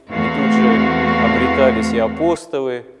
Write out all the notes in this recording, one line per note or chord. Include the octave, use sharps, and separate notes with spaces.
E2 A3 C4 F#4 F5